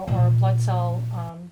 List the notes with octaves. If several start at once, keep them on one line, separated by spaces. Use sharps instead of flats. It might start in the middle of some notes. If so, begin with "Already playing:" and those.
A#2 B3